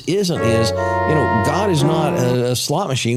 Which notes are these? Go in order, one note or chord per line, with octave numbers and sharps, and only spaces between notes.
F#2 D3 D#3 C#4 A4 C#5 E5
E4 F4 A#4 A#5
F2 D#3 F3 G3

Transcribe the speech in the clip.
isn't is, you know, God is not a, a slot machine.